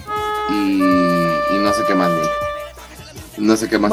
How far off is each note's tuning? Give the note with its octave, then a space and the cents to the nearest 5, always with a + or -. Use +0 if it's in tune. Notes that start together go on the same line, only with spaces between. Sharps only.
G#4 +30
D5 +10